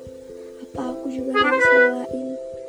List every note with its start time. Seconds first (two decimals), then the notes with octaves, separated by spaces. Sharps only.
1.35 G#4
1.43 D4
1.51 C5
1.59 B4